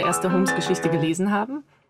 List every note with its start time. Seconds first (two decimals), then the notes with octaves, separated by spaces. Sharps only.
0.03 D6
0.11 E2 E6
0.30 C4
0.47 E2 A6
0.66 E2
0.84 E3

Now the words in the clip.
erste Holmes-Geschichte gelesen haben?